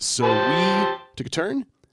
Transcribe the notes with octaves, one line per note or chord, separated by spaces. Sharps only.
G4 C5 A5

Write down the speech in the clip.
So we took a turn,